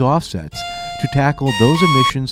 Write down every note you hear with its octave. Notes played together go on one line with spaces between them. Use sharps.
F5
A#5
C#6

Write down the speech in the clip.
offsets to tackle those emissions